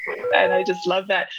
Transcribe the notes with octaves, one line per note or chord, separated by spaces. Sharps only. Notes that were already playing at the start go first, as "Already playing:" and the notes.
B4
D5
A5
B4
G#5